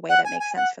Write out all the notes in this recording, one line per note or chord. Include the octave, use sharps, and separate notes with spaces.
F#5
G#5
G#5
F#5